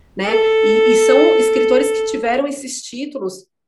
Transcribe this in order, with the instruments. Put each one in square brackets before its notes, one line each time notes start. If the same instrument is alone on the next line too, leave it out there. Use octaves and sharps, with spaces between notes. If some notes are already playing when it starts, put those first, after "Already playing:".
[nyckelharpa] A4